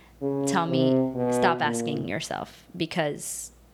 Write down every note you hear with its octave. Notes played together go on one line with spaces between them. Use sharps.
C#3
C3
B2
A#2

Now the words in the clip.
tell me, stop asking yourself because